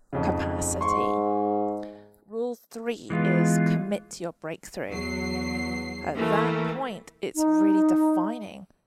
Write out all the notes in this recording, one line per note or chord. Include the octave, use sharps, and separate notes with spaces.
F2 G#2 C#3
G#2 C6 C#6
E3 G#3 B3 F4
E2 F#3 C7
E3 A3 A#3
D#4